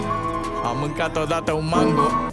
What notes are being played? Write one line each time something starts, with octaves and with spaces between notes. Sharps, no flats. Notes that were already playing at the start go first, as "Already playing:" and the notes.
Already playing: A2 E3 G#3 C6
C#6
C6
C6
E2 D#3 A3 C6
C#6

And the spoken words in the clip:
am mâncat odată un mango